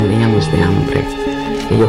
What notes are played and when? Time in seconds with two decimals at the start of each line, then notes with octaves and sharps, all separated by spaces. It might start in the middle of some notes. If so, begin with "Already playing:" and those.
Already playing: C#4 G#4
0.38 D#3
0.82 C#4
1.26 C#4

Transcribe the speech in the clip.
moríamos de hambre, que yo